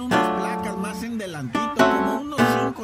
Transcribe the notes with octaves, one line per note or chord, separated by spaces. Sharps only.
F#3 A3 D4 F4
D4
A3 C4 C#4 F#4 C#5 E5
A#2 A3 B3 G4